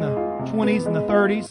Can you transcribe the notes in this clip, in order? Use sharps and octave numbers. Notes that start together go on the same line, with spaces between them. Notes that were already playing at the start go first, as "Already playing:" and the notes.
Already playing: E2 G#3
F4
C3
B3
G#3
F4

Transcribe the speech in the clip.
the 20s and the 30s,